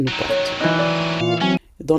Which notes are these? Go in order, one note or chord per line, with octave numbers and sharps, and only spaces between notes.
D#3 F#3
C#5
E3 D#4 D#5 F#6
D5 D#7
A#2 F4 F5 C#7
F#3 C4 C#4 G#5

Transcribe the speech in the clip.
nous portent. Dans